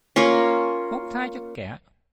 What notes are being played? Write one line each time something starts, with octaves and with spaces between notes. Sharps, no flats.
A#3 C#4 F4